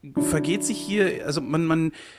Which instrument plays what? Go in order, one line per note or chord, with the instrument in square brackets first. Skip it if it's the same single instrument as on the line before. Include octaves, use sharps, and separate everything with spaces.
[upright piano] D#3 F#3 C#4 D4 E4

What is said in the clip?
vergeht sich hier, also man, man